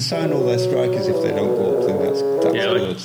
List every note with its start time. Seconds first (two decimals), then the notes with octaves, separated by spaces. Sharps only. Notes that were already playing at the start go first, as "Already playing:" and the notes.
0.12 G3
0.21 F#3
0.28 E3
0.37 F#3
0.94 G3
1.04 F#3
1.13 E3
1.27 D3
1.42 B2
1.55 A#2
1.68 C#3
1.76 B2
1.86 D3
1.96 C#3
2.37 E3
2.57 G3
2.67 F#3